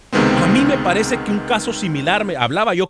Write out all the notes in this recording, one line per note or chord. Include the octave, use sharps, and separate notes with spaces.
C#2 C3 D#3 G#3 B3 C4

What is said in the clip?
a mí me parece que un caso similar, me hablaba yo